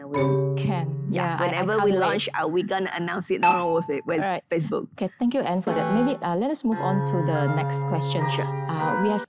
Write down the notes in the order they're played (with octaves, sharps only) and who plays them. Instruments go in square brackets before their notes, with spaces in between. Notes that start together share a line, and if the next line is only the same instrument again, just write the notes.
[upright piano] C#3 [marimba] G4 C#5 B5
[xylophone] A5
[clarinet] E3 [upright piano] A3 G4
[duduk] C#3 [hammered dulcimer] F3
[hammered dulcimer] F5
G4 A#5
A#3 B4